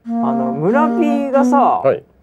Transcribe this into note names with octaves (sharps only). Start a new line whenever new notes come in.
A#3
A#3
B3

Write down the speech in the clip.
あの村 P がさ、はい、